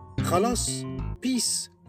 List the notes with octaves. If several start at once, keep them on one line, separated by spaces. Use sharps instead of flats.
G2 C3
G3
A#1
C3
G#1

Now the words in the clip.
خلاص بيس.